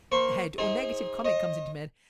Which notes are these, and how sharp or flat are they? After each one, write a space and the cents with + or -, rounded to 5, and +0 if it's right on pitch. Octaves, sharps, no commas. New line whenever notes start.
A#3 +0 C5 +0 C#6 -20
D#4 +35 G#4 -25 C5 +30
C5 +45 D#5 +0